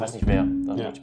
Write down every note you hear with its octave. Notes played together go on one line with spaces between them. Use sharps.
G#3
E3
C#4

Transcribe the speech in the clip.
weiß nicht wer, da ja. ich